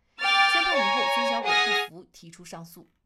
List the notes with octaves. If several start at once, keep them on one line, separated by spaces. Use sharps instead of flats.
G5 D6 F6 A6
C#5 G#5 A#5
G#4 F#5 G#5 D#6 F6 A#6